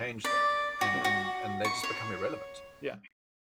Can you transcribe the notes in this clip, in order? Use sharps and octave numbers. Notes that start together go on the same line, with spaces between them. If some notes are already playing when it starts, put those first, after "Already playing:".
D5
F#4
F#4
C#6
C#5